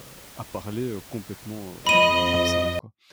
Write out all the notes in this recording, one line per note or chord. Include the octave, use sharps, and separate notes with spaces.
F2 D#5 B5 D#7